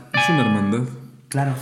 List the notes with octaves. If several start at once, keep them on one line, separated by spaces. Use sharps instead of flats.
D5 G#5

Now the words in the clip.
Es una hermandad. Claro.